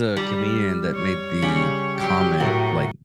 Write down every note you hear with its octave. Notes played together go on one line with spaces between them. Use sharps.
G3
C#5
C#3 G3
F#3 G4
A2 F#4 A#4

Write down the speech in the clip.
a comedian that made the comment like